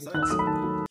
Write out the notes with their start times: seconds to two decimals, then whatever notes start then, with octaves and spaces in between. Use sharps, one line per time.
0.14 D#3 F#6
0.23 E6
0.30 F#3 A3 D#6
0.39 B5
0.47 D#3 A5
0.63 F#3 A3